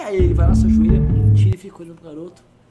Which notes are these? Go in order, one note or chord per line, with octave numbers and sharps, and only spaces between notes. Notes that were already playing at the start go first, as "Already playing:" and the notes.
A1 D2
A3
D3
G#2